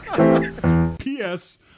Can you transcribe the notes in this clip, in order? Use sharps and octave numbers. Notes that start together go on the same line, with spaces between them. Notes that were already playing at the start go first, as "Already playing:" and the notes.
E3 A3 C4 G4
E2